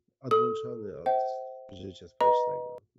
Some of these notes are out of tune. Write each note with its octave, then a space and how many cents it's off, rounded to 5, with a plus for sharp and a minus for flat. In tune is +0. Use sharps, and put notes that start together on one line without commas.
A4 +0 D#6 +30
C5 +0 E5 -30 G5 -45
B4 -5 D#5 +0 A#5 +30